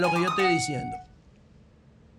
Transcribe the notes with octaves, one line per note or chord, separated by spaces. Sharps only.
G#5
D6
D#6
F#5